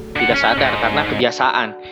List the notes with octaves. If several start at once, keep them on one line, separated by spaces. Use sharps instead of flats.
D3 F#5
C#4
G#2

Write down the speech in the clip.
tidak sadar karena kebiasaan.